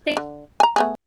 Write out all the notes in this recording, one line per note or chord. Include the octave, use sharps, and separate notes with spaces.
D3
G#5 A#5
A3 B3 G#4